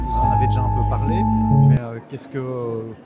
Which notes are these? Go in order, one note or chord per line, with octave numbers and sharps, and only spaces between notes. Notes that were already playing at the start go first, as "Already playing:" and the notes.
Already playing: A1 A5
G#2 G#5
A1
A3
C#3